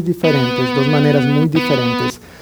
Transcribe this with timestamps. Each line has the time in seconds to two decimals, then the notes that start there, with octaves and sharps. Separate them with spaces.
0.24 B3
1.56 B3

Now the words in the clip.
diferentes, dos maneras muy diferentes